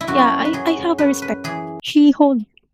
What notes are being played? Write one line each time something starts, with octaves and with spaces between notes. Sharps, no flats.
E4
F#2 F#4
B4
F#3 G#4
F#2 B4
B4
E3 G#4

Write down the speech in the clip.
Yeah, I, I have a respect. She hold